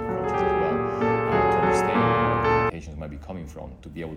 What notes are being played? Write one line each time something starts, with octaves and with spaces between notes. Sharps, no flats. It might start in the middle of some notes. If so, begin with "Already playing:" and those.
Already playing: A#2 A4
F#3
G#4
G4
F#3 G#4
A#2 G#4
A#2 A4
F#3 G#4
F#3 A4
A#2
A#2
A4